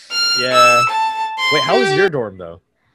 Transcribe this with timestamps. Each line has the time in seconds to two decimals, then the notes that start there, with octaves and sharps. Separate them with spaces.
0.12 F6
0.52 E6
0.90 A5
1.39 C6
1.71 G4